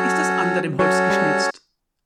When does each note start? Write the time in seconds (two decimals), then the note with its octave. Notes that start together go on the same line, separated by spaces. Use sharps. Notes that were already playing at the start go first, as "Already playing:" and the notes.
Already playing: F#3 C#4 F#4 A4 C#5
0.79 F#3 C#4 F#4 A4 C#5
1.10 G3